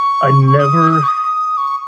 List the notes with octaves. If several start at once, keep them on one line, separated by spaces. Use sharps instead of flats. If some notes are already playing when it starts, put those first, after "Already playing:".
Already playing: C#6
C#6
D#6
D#6
C#6
D#6
C#6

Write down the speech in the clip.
I never,